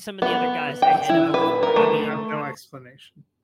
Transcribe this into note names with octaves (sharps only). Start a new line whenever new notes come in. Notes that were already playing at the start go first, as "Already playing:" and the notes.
B3
G5
E4
B4
A#4
A3